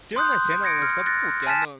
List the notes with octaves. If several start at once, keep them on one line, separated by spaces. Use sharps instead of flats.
C6 D#6 F#6 G6
G#6 A#6 C#7 D7
F6
F#6 A6 A#6
G#5 A5 F6 A6 B6 E7